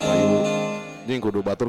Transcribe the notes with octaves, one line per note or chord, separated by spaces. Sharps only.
D#3 G#3 C4 D4 F4
D4 F4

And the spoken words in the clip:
payu, anjing kudu batur,